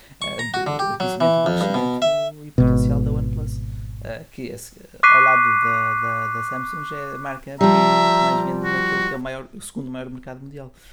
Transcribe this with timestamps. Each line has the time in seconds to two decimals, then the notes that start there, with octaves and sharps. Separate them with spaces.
0.22 C#6
0.39 A#5
0.54 F#4
0.67 D3
0.79 G4
1.00 F#3
1.21 E3
1.46 F2
1.61 G2
1.74 B2
2.02 E5
2.58 G#1 B2
5.03 C#6 D6 F#6 B6 C7 D#7
7.61 F3 G3 E5 A#5
8.64 F#4